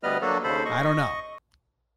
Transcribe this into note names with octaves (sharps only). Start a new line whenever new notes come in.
D2 G3 B3 B4 D#5 F6
F#3 A#3 D4 F#4 A4
D#2 C#3 A4 C5 B5
D#5 C#6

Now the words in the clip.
I don't know.